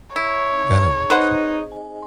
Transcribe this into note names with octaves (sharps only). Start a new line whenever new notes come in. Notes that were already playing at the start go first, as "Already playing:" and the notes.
E4 C#5
D#4 B4 C5 F#5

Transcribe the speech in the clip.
गाना बहुत अच्छा।